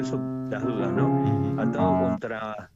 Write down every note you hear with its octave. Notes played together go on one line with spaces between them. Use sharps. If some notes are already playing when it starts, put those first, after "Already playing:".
Already playing: C3
C3
F3
C#3
A#2
F#2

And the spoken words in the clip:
eso las dudas, ¿no? Atado contra,